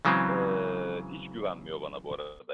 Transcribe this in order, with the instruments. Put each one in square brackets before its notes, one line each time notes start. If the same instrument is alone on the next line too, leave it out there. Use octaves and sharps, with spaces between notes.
[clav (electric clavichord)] C#3 E3 F#3 G#3 C4